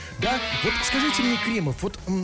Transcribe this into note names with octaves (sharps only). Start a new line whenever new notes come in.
A#3
A3
B3
A#3
B3
G#3
G3
G#3